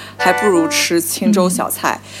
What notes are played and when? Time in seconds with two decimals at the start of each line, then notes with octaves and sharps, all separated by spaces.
0.19 B4 D5 F#5 A5
0.54 D4